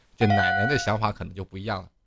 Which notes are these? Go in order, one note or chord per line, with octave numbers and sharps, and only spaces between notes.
F#5
F5
F#6